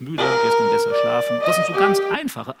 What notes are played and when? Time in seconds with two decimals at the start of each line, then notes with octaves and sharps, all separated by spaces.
0.18 A#4
0.91 D5
1.42 D#5
1.74 G4